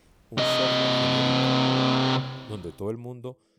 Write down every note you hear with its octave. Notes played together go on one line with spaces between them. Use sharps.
C3 D#5